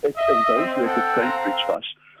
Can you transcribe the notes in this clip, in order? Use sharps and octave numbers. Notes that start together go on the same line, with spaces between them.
D#5 E5
C4
A4 F#5 G5
C4 F5 A#5